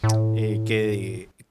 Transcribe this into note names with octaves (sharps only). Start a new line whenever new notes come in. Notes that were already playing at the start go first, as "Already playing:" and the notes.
A2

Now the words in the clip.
eh, que,